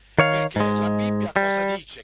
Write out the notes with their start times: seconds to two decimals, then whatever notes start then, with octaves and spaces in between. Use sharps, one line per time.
0.18 D#3 C#5 F5
0.56 G#2 G#3
1.36 G3